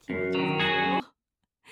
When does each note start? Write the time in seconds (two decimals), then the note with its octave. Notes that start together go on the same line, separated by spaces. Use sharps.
0.10 F#2
0.35 D#3 F#3
0.59 F#2 F#4 G#4
0.85 F#3